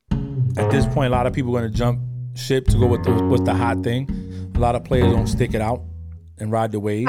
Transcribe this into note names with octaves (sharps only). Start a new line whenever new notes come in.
C#3
F#2
G#2
A2
B2
A2
F#2
F#2
B2
G#2
F#2
E2
F#2
F#2
E2
E2
F#2
A2
A2
E2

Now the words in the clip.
at this point, a lot of people are going to jump ship to go with the, what's the hot thing. A lot of players don't stick it out and ride the wave.